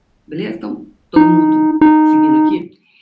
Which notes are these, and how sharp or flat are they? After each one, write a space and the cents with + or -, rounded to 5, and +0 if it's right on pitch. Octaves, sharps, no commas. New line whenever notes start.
D#4 -5
D#4 -10